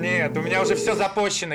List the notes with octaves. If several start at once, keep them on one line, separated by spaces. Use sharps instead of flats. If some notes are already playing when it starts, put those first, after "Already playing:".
Already playing: B2 F#3 A3 C4
A#4
A4
G#4
A4